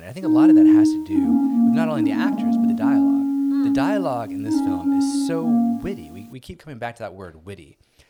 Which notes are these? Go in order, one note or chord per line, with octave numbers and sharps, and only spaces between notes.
D#4
D#4
C#4
A#3
C#4
A#3
D#4
C#4
A#3
C#4
G#3
A#3
C#4
D#4
C#4
C#4
C#4
A#3